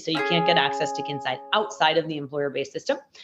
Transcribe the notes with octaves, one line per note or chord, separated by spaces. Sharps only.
C#4 E4 G#4